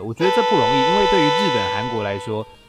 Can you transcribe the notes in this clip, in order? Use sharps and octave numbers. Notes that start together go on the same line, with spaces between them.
A4 B4